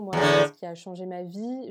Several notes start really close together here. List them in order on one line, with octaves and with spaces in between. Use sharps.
E2 A2 D3